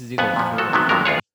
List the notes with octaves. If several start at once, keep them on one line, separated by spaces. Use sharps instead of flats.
F2 B3 F#5 G#5
A#2 F3
F#3 F#4 A4
C3 D#3 F3 F#3 G#3 B3
D3 F3 F#3 G#3 A#4
D2 F4 G#4 C#5